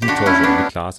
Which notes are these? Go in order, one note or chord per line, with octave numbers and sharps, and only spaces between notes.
G4
D4 F#4
C#4 E4
B3 D4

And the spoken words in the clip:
nicht täusche, mit Klaas